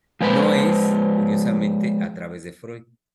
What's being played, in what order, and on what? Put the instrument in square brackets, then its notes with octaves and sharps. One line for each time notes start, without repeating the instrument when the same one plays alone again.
[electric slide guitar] F3 G#3 B4 C5